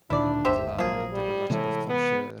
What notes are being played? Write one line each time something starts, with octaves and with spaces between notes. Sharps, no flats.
D2 A#2 D#3 D4 E4 D5
G1 D#2 G4 C5 E5
A#1 F3 F#3 A#3 G#4
G3
A2 C3 E3 G#3
B3